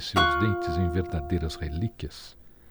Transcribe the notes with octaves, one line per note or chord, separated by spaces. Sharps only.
F4 C#6 F#6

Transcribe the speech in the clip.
seus dentes em verdadeiras relíquias.